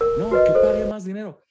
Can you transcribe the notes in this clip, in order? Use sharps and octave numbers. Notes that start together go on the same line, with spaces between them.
A#4
F#4 B4 D#5
A4 C5